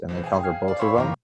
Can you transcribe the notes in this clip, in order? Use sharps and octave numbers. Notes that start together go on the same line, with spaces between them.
B1 E3 C5
G#4 F5 G5 G#5
F6 G#6 C7
D5 F5
C4 C#5 B5 C6
F#2 E3 A#3 D4 G4 A#4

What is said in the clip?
And they cover both of them.